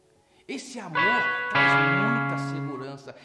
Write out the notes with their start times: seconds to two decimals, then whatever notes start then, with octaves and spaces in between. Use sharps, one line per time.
0.95 B4 C#5 B5
1.55 C#3 G#4 C#5 D5 F5 B5